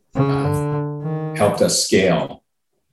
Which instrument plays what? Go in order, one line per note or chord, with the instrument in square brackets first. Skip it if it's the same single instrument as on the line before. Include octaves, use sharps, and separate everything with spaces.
[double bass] C#3
D3
D#3